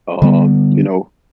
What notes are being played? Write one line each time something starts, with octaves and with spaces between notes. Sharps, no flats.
D3 G3 B3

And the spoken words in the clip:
Um, you know,